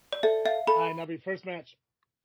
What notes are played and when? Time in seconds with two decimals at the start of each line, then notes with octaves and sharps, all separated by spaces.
0.13 D5
0.23 A4 E5
0.45 E5 F5
0.67 A4 B5